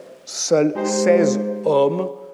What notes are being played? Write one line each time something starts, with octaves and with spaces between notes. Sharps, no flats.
G#3 D#4 G4 C5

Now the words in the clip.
seuls 16 hommes